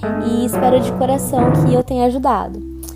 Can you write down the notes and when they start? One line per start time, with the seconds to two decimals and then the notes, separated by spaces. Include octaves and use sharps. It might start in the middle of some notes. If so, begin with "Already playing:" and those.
0.03 G#3 A3
0.53 F#3 G3 F4 A4 D#5
0.76 B1
1.37 D#2 A2 C#3 F3 B3 D#4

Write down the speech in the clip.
e espero de coração que eu tenha ajudado.